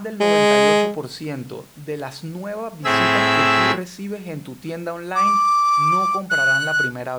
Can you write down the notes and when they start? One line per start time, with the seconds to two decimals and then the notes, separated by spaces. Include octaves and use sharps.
0.20 G#3
2.84 A2 C4 G#4 E5 E6
5.15 D6
6.30 F#6